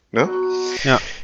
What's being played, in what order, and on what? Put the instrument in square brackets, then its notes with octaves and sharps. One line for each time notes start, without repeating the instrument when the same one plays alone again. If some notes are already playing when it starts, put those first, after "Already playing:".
[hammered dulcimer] B2 F#3 F#4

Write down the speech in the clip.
Ne? Ja.